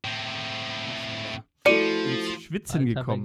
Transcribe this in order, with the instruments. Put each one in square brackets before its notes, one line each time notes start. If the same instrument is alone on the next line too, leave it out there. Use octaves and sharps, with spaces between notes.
[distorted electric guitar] A2 C4
[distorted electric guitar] F3 [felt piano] A3 E4 F#4 [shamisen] D5 [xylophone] C#7 D#7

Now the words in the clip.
Maschallah. Ins Schwitzen Alter gekommen.